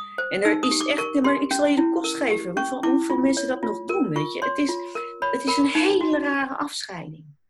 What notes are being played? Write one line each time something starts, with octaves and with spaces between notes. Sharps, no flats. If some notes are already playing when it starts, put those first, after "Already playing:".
Already playing: D#6
C5
D#4 E6
D#6
G4
D6
A#4 C#6
G4 C6
C#4
E4
A#4
G4
C#4 C#6
E4 D6
F4
C#5
F4
A#4
F4 C#6
C#5 C6
F4
A#4
C#5 B5
A#4 B5
D#4
F#4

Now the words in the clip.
En er is echt, maar ik zal je de kost geven hoeveel, hoeveel mensen dat nog doen, weet je. Het is, het is een hele rare afscheiding.